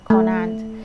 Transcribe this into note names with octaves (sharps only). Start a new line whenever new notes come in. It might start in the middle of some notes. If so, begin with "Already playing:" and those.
A3